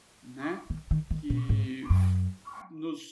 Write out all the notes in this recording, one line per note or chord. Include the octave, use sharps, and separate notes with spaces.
D#3
D#3
D#3
B2
G#2
F#2